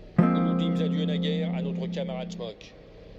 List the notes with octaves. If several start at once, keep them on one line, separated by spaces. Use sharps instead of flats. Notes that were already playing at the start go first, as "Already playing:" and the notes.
F3 G#3 A#3 C4